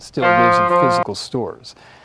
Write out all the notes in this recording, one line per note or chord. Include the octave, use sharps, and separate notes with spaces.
F3
F3